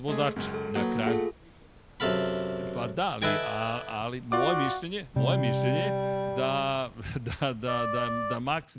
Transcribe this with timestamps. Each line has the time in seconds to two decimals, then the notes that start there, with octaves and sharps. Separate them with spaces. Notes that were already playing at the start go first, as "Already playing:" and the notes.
0.08 G#3 A3 G#4
0.36 C#2 F#2
0.54 A4
0.75 F#3 A#3 B4
1.06 A3 F4 G#4 A4 F#5
2.00 F#2 C3 A4 F5 B5
3.22 E4 A4 B4 D#5 G5 G#5
4.32 F4 F#4 D5 D6
5.16 C3 G3
7.67 D5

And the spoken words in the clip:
vozača. Na kraju... Pa da, ali, a, ali moje mišljenje, moje mišljenje da, da, da, da, da Max